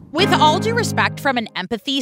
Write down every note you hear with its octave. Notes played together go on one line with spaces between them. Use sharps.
G#2 D#3 G#3 C4 C#4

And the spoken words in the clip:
With all due respect, from an empathy